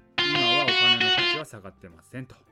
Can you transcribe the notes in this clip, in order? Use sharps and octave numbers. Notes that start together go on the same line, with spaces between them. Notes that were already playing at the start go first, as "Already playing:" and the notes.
F4
F4
F#4
F#4
F4